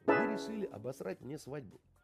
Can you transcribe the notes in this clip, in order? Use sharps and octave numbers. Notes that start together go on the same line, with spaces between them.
C#4 E4 G#4 B4 E5 A5